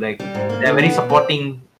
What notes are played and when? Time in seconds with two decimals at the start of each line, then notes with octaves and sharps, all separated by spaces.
0.20 G3
0.35 G#2
0.49 A#3
0.66 D3
0.80 B3
0.95 B2
1.10 C4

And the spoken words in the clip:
Like they're very supporting,